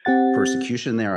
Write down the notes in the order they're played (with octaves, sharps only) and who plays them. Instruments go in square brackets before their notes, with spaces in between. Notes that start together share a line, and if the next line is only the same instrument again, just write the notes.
[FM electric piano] C4 G4 F#5 A6